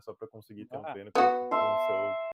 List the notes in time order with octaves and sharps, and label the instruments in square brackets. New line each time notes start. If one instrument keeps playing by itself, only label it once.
[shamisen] B3 F#4
[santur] E5 A5 C6